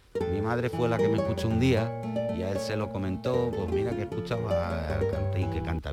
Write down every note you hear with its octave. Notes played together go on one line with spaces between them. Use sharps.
A#4
F2 A4
F2
E3
G3 A#4
C#5
F2
C#5
F2
A#2 C#5
A3
D5
A3
A#2 C#5
A#2
A3
C#5
E2 A#4
A4
A3
F4
G4
C#3
F4
F3 A4
A#4
E2
D5
A3
C#5
G2 C#5
A#4
G2 C#5
E3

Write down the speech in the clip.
mi madre fue la que me escuchó un día y a él se lo comentó, pues mira que escuchaba al cante y que canta